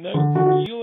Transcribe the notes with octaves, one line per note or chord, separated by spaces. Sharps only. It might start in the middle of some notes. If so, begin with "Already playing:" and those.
D3
D3 F#4
F#4